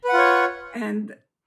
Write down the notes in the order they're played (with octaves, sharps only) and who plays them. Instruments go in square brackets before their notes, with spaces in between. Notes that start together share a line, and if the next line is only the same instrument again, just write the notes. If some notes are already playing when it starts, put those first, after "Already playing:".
[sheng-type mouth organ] B4
F#5
F4
C#5